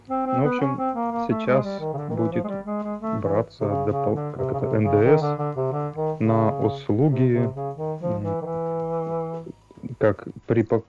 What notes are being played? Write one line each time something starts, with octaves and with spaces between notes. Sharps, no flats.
C4
C4
B3
C#4
C4
A#3
A#3
A3
G#3
G3
D#3
C#3
D3
D#3
E3
F3
G#3
G3
G#3
G#3
A3
E3
C3
C#3
C#3
D3
C3
C#3
C3
C#3
D#3
D3
D3
C3
D3
D#3
C#3
C3
C3
C#3
D#3
F3
E3
D#3
E3